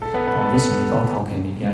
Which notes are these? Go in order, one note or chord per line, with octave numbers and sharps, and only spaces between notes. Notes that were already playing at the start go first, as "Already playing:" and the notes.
A4
B3 B4
B3 B4
A4
B3 B4